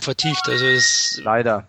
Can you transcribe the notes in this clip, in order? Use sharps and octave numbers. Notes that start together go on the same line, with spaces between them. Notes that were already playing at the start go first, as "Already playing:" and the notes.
F#5
C#6
F6
A#6